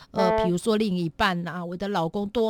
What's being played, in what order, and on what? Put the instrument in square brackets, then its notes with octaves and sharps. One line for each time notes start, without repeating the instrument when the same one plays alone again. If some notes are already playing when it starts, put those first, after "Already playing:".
[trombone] A3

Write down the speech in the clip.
呃比如说另一半啊，我的老公多。